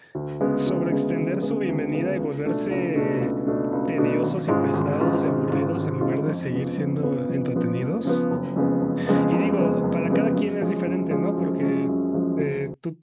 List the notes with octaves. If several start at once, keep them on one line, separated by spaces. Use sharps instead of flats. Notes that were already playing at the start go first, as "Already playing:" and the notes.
D2
C#3 G#3 B3
D2
C#3 G#3 B3
D2
C#3 G#3 B3
D2
C#3 G#3 B3
C#2
B2 A3 D4
C#2
B2 A3 D4
C#2
B2 A3 D4
C#2
B2 A3 D4
G#1
G#2 G#3 C#4 F4
G#1
G#2 G#3 C#4 F4
G#1
G#2 G#3 C#4 F4
G#1
G#2 G#3 C#4 F4
F2
C#3 F3 B3
F2
C#3 F3 B3
F2
C#3 F3 B3
F2
C#3 F3 B3
F#1
F2 C#3 G#3 B3
F#1
F2 C#3 G#3 B3
F#1
F2 C#3 G#3 B3
F#1
F2 C#3 G#3 B3
F#2
F3 G#3 C#4
F#2
F3 G#3 C#4
F#2
F3 G#3 C#4
F#2
F3 G#3 C#4
D2